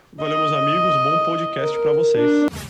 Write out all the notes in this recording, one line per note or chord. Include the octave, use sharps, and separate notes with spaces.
D#5
A#4
D4